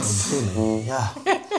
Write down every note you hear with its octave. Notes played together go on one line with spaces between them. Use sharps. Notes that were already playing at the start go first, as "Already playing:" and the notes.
A2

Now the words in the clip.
nog beginnen. Ja.